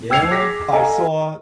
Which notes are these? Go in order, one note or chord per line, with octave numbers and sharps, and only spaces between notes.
G5 E6 G#6 C7 F7
G#4 D6 A#6 B6
A4 D#5 F5 G#5 A#5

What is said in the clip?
yeah. I saw